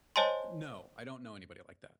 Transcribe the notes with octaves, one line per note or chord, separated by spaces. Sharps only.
C5 C#5 D#5 G#5 A5 C6